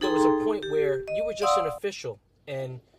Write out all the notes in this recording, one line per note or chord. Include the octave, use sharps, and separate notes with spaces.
D#4 G#4 A4 G5 A#5 C6
G4
D#5
D5 F5 F#5 C6 D#6 E6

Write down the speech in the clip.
There was a point where you were just an official and